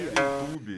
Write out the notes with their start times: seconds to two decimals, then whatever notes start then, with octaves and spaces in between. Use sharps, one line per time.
0.16 C#3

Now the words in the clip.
Que era YouTube.